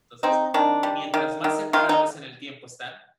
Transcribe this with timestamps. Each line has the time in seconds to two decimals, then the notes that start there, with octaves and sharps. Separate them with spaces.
0.23 C4 D#4
0.54 D#3 D4
0.83 G3
1.14 D#3
1.44 D#3
1.73 D#3 F4
1.89 D#4